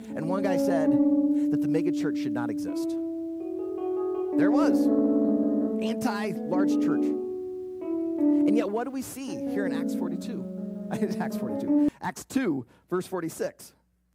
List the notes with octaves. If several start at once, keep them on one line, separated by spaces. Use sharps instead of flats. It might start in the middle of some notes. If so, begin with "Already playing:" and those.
Already playing: A3
C#4
C#4
C#4
D4
E4
F#4
G#4
F#4
G#4
F#4
D4
C#4
A3
B3
A3
A3
G#3
G#3
A3
B3
D4
G#4
F#4
E4
D4
C#4
B3
A3
G#3
G#3
F#3
G#3
F#3
G#3
G#3
A3
G#3
C#4
D4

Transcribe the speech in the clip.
And one guy said that the megachurch should not exist. There was anti large church. And yet, what do we see here in Acts 42? Acts 42. Acts 2, verse 46